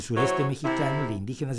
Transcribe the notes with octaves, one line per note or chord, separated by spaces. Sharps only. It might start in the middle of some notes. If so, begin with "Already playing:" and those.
F#3 E4 F#4 C5 C#5
C3 E4